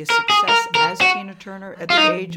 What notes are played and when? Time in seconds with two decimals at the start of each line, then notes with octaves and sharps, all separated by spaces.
0.10 A#4
0.30 G#4
0.49 A#4
0.75 A#4
1.01 F#4
1.90 F4
1.97 D#4